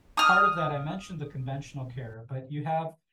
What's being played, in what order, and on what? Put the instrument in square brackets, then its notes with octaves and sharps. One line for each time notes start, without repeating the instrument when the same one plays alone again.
[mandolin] D#6 F6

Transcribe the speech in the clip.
part of that, I mentioned the conventional care, but you have